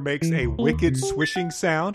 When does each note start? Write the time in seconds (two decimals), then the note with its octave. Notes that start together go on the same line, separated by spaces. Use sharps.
0.22 E3
0.42 C#2
0.59 A#3
0.73 D#2
0.87 C3
1.02 G4
1.21 A6
1.36 F#5